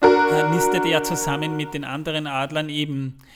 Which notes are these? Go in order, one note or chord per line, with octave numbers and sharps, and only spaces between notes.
D4 F#4 A#4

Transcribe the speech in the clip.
nistete er zusammen mit den anderen Adlern eben